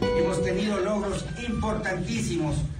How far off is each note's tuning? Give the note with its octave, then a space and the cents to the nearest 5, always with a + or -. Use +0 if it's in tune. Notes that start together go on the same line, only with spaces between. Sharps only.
B4 -15 F#5 +0